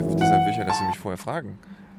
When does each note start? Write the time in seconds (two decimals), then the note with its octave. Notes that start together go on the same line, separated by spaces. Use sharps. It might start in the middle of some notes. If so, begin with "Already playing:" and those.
Already playing: G#1 F#2 E3
0.21 F#5
0.69 A5